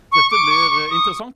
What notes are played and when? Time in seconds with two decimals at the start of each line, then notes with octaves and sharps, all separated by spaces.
0.12 C#6
0.31 D6
0.51 C#6
0.71 C#6
0.90 D#6